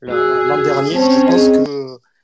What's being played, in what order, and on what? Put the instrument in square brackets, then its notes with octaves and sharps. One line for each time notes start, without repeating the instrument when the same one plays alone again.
[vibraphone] F#4 E6 [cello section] G#4
[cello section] C4 C#4 [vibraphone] C5 A5
[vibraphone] G#4 D#5